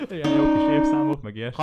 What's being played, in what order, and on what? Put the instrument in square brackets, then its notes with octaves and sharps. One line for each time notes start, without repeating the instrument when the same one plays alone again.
[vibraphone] C#4 D5 [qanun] D#4